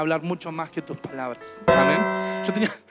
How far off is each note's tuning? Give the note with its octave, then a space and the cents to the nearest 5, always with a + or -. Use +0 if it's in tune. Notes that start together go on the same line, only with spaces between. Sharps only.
F#3 +45 C5 -35 E5 +0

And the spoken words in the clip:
hablar mucho más que tus palabras. Amén. Yo tenía,